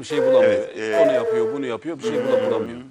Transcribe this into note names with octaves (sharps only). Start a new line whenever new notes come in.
A#4
C5
E5
D#5
A#4
A4
A4
B4
C5
B4
A#4
A4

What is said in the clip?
bir şey bulamıyor. Evet, e, Onu yapıyor, bunu yapıyor, bir şey bula- bulamıyor.